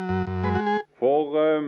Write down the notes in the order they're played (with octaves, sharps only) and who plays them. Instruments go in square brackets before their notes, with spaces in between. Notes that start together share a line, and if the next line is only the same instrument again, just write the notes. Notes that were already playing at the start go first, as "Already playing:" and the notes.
Already playing: [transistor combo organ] F#3
F#2
F#2
G#3 B4
F#4
G#4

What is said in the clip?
For,